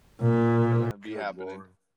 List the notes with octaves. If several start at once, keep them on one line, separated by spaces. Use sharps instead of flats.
A#2